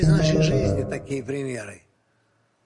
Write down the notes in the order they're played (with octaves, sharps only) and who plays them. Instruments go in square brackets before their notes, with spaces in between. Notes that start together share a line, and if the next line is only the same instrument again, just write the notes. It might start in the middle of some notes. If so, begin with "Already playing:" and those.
[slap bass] D#3
D#3
D#3
C3
G2